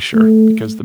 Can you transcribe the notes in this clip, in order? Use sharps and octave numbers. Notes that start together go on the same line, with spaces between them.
A3